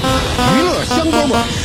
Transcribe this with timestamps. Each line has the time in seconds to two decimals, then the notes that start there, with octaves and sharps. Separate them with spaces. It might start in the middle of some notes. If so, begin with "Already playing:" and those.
0.04 C4
0.38 B3
0.47 C4
0.91 B3
1.13 A#3
1.34 A#3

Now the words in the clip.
娱乐香饽饽，